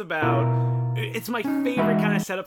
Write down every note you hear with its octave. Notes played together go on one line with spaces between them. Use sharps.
B2 E4 F4 A#4
C#4 D#4
E3 G#3 D#4 F#4 E5 B5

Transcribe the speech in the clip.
about. It's my favorite kind of setup